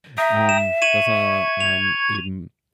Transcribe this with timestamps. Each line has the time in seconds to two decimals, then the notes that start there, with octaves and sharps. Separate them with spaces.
0.17 E5 G5 A#5 D#6
0.49 E7
0.82 C#6 G#6 D#7 E7 F#7
1.60 F7